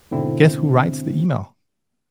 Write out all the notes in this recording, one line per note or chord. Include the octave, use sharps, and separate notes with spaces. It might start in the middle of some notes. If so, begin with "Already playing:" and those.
G#2 B2 D3 C4 E4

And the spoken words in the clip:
guess who writes the email?